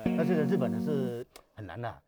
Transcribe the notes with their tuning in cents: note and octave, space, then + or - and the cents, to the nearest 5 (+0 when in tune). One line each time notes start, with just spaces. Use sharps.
F#3 +0 A#3 +0